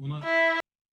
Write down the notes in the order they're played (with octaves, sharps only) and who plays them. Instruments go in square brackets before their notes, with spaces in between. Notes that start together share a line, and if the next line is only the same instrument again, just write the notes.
[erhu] E4